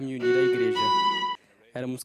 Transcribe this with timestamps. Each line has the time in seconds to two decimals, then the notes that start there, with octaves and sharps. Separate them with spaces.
0.21 F#4
0.75 B5